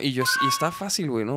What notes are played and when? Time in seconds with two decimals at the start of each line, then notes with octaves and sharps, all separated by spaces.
0.21 C6
0.26 F#6
0.32 G6
0.38 C#6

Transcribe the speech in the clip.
Y yo, y está fácil, güey, ¿no?